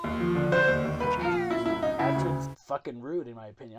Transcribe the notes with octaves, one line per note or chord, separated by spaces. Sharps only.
D#2
F3
D3
D3 C5
D#2
D#2
C2 B4
F3
F4
A#2
A#2 E4
C2 E4
C2 D#4
C#3 E4
D2